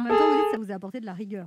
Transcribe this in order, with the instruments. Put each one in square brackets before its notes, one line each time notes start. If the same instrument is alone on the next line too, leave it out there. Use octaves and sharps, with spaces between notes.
[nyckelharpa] G#4 [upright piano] A4